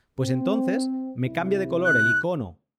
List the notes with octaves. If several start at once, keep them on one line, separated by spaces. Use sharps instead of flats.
C4
C2 C3 E4
F#6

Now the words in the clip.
Pues entonces me cambia de color el icono